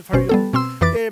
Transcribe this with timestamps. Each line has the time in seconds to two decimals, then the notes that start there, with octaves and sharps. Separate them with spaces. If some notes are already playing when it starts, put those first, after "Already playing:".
0.13 G1 B2 C#4 C5
0.29 G3 B3 A4
0.53 B2 C4 C6 E6
0.81 F2 E3 B4 D6 A6